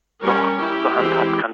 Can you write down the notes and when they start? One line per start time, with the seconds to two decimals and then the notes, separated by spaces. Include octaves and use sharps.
0.20 G3 C#4 A#4 C#5
0.58 E4 G4
0.94 E3 G#3 C4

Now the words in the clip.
noch zur Hand hat, kann